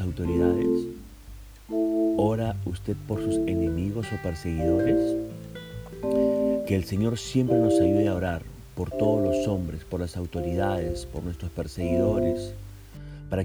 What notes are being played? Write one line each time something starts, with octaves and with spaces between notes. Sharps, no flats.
A3 C4 F4 A4
A3 E4 A4 E5
A3 E4 A4 E5
E4 G4 D5 F5
A3 C4 G4 D5
E4 G4 D5 F5
D4 G4 C5 E5
F4 C5 F5
B3 F4 C5 E5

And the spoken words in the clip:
autoridades? ¿Ora usted por sus enemigos o perseguidores? Que el Señor siempre nos ayude a orar por todos los hombres, por las autoridades, por nuestros perseguidores, para